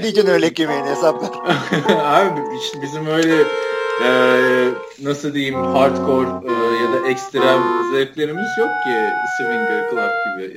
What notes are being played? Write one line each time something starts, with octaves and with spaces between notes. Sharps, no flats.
G4
A#3 B3 G#5 C#6
F#4
A4 A#4
A4 A#4 C5
F#2 C4
A2 F4
G4
B3 F4 F#4 A4
F#5
G#5
A#4
F5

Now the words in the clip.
yiyeceksin öyle yemeğini hesaplar. Abi işte bizim öyle e, nasıl diyeyim hardcore e, ya da ekstrem zevklerimiz yok ki Swinger Club gibi